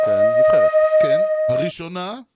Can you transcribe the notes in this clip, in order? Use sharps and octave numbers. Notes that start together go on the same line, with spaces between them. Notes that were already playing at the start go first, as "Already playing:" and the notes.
Already playing: D#5